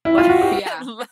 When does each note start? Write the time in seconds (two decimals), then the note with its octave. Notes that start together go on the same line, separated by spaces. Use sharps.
0.05 E4
0.18 F4
0.29 F#4
0.41 G4